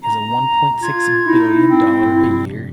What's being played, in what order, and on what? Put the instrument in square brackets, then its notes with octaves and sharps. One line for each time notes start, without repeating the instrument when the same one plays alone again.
[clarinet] A#5
[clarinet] F4 [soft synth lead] G#6
[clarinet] D#4 [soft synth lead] E4
[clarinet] C4